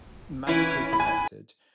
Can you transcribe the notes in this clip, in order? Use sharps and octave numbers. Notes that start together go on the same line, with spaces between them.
E3 C#4 E4 B4
B5
G#5